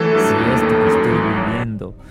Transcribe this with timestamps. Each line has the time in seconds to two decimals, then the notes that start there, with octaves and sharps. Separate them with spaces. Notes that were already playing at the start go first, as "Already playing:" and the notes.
Already playing: E3 F#3 A3 A4
0.15 G2
0.38 D#2
0.62 D#3
0.86 F#2
1.10 E3
1.33 A1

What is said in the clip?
si esto que estoy viviendo,